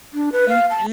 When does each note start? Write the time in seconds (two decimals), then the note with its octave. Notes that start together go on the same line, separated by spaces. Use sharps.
0.14 D4
0.32 B4
0.49 F5
0.70 A5